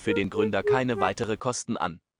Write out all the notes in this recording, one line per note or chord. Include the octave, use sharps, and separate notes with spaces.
A#4
A4
G#4
G4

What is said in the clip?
für den Gründer keine weitere Kosten an.